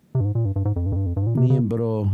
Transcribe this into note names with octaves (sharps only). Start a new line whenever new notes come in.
C3
G2
G#2
A#2
G2
G2
G#2
F2
G2
F2
G2
F2
G2
G#2
A#2
C3
C#3